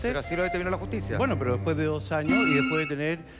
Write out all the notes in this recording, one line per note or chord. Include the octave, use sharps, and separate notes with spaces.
F5
G2
C4 E6 F6 C#7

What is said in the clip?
Pero así lo determinó la justicia. Bueno, pero después de dos años y después de tener